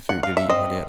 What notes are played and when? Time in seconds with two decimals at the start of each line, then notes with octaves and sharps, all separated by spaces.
0.09 F#5
0.23 F5
0.37 E5
0.50 C4 D#5